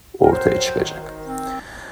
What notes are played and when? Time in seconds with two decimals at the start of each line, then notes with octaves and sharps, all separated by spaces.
0.23 A#4
0.31 F#3 C4 C5
0.55 F#3
0.79 D#3
1.03 D#3
1.27 C4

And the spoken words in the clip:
ortaya çıkacak.